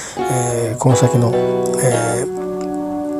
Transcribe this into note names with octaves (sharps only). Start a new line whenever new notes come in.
F4 F#4 G#4
B2
C4 E4 F#4 G#4 A#4 B4
C4
B2 E4 F#4 G4 B4
D#4 F#4 G#4 A4 D#5 F5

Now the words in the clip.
えー、この先の、えー、